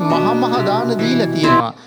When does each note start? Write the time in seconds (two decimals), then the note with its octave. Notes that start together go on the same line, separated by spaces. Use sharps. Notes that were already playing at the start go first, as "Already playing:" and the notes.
Already playing: A3 D4
0.10 B2
0.54 C3
0.99 E3
1.43 C3 C4 E4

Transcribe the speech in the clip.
මහමහ දාන දීල තියෙනවා